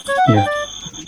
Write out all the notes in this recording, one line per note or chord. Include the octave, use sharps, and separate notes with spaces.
C#5
F#5
E5
G5
D5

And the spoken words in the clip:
yeah.